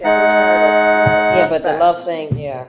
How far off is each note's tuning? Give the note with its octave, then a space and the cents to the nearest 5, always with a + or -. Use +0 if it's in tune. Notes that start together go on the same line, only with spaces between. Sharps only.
G#3 +30 D#4 +10 F#5 +0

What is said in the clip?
Yeah, her and I are like, you gotta. Yeah, but the love thing, yeah.